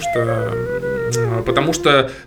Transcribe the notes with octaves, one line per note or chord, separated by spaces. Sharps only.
F5
D#5
C#5
B4
A#4
B4
B4
A#4
A#4
G#4
F#4
F4
D#4
F4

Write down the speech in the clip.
что, потому что